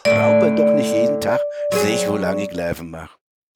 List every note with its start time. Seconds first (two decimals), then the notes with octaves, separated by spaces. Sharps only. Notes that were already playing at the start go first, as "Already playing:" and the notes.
0.05 A2 D3 A3 D5
1.72 F#3 C4 G#4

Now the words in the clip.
Rauben doch nicht jeden Tag. Seh ich, wo lange ich Leben mach.